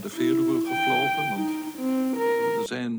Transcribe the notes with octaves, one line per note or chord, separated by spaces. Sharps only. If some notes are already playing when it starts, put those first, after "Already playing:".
E4
G5
D#4
C4
A#4